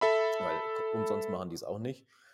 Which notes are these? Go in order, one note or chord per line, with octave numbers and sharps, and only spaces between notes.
A4 E5 B5